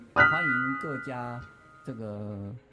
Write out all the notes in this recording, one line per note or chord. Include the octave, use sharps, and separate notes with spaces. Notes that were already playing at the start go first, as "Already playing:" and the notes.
D#6 F6 F#6 B6